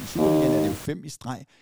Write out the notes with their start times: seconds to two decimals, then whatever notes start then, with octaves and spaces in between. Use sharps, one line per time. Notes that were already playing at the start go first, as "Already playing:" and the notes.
0.17 D#2